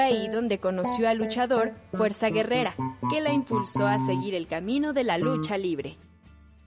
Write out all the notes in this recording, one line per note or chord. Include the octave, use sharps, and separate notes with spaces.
A3
B3
A3
A3
F#3
E3
D#3
C3
B2
C3
B2
C3
D#3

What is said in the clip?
ahí donde conoció al luchador Fuerza Guerrera, que la impulsó a seguir el camino de la lucha libre.